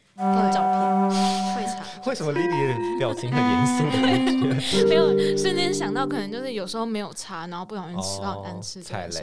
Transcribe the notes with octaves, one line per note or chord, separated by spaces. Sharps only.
G3 F#5
F4
A#5
B3
C4
D3 G3 A#4